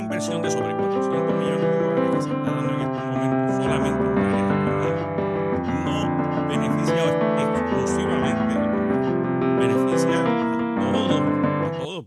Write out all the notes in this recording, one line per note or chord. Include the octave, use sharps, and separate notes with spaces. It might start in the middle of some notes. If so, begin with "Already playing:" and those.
Already playing: A2
D4
E3
G4
G4
G3
C4
E3
G3
E3
E3
E4
C4
D3
C4
D3
C4
C3
C3
C3
C3
G3
D2
G3
G3
G2
G3
D3
G2
E3
E3
G3
E3
F2
F2
D3
F2
D3
D3
A3
D3
E3
D4
A3
A4
E2
G3
E2
E2
A2
A2
D4
G3
C3
F3
C3
C3
G3
C4
E3
E4
A#3
A#3
A#3
G2
C4
D3
D3
D3
E3